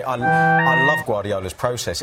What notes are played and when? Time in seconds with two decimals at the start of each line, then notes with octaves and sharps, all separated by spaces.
0.21 E3 G5
0.59 A#5